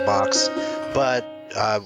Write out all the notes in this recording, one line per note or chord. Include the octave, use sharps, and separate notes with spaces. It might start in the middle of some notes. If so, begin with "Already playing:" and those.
Already playing: C#4 C5
C#4
D#4
D#4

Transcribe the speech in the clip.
box. But uh,